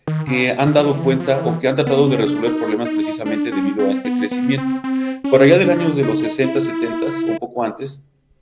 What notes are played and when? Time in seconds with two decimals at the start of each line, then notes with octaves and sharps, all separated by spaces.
0.07 D#3
0.27 C#3
0.67 D3
0.79 F3
0.87 E3
1.20 F3
1.27 E3
1.87 B3
2.07 C#4
2.26 D4
2.46 D#4
2.85 D#4
3.26 D4
3.52 C#4
3.79 C4
4.05 B3
4.31 B3
4.58 C4
4.84 C4
5.24 C#4
5.64 D4
6.03 D#4
6.43 E4